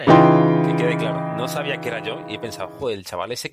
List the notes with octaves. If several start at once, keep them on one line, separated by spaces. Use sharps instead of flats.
C#3 E3 D#4 F4 G5 C6